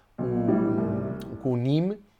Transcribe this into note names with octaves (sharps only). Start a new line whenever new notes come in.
B1
A2 E3 G3
C2